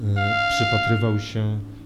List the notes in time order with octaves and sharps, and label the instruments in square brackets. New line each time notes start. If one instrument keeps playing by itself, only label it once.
[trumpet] F5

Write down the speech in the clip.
przypatrywał się